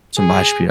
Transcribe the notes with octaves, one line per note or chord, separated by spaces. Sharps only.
G#4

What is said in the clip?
Zum Beispiel.